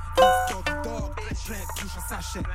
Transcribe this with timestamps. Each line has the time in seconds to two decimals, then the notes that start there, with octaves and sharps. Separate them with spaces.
0.17 C5 F#5
0.66 D4